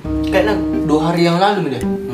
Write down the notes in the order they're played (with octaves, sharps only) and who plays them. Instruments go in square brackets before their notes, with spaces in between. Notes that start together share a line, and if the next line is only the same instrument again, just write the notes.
[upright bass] G#1 C#2 [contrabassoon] D#3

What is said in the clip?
kayaknya dua hari yang lalu mi deh.